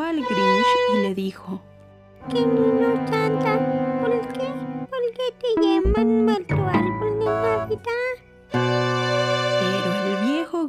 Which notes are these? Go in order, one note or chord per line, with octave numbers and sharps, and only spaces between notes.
B4
D#3 B3 C4
E4
A#1
A#3
A1 G2 D3 C#7
G3 A3 D#4 B5
E4 C#5 F#5
B2 C5 D5 F#5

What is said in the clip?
al Grinch y le dijo, ¿Qué niño Santa? ¿Por qué? ¿Por qué te llaman muerto árbol de Navidad? Pero el viejo